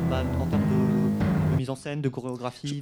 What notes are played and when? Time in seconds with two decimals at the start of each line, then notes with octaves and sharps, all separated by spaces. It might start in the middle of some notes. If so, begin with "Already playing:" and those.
Already playing: F1 E2 C3 E3
0.52 G#2 D#3 G#3
1.20 G#1 F#2 D#3 F#3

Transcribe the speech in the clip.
bah, en termes de, de mise en scène, de chorégraphie.